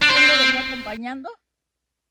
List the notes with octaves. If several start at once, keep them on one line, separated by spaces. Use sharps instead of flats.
D4
C5
C4